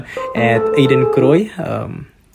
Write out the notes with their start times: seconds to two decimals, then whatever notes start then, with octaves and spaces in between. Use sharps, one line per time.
0.17 C5
0.37 A3
0.55 A4
0.72 C5
0.85 A4
1.02 G#4
1.21 E4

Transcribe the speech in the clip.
@aidenkroy um